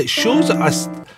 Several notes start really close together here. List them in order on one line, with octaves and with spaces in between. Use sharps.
D4 E4 D#3 F3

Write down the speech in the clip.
it shows us